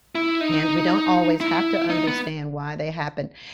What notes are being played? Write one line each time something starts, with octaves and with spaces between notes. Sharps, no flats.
E4
D#4
E4
D#4
B3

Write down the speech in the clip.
And we don't always have to understand why they happen.